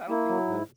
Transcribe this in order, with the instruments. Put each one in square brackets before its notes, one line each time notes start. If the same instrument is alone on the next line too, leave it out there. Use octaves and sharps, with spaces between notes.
[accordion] A#3 E4
F#3
G#2